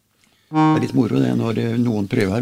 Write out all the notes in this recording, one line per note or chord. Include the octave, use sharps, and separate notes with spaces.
D#3